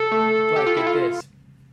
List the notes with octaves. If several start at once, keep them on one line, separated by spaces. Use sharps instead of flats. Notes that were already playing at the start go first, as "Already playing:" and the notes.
Already playing: A4
A3
G4
F4
E4
F4